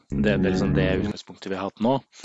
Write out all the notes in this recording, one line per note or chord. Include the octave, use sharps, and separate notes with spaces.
C#2
F#2
D2
D2
F2
G#2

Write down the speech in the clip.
Det, det er liksom det utgangspunktet vi har hatt nå.